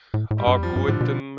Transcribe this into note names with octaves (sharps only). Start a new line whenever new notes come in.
A2
A2
G3
G2
E2
F2 F3
G2
A2 D3
B2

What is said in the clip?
an gutem